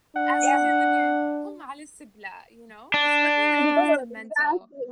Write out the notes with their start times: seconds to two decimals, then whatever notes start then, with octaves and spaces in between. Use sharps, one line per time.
0.16 D4 F#5
2.94 D4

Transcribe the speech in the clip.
as yes. you say, Libyan, hum sibla, you know, especially when it comes to exactly. mental.